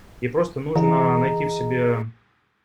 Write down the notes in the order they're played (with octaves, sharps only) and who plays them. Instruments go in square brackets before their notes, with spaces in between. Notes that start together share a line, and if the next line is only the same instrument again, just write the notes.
[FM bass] E3 [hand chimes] G#4 D#5 A#5